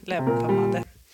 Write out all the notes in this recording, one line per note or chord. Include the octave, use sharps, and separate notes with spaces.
C3
A#2 A#4
G3